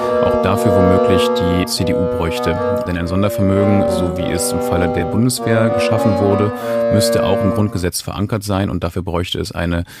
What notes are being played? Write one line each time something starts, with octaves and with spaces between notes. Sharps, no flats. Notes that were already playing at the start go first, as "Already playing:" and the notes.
Already playing: B2 A#3
B2
B2
B3
A#3
A#2
G3
F#3
B2 G3
A#2 A#3
B3
C#4
B3
A#2 A#3